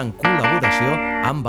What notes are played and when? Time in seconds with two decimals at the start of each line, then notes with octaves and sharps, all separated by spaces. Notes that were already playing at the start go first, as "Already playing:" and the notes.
0.25 A#3 D4
0.44 A#3 D4
0.64 A#3 D4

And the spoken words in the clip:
en col·laboració amb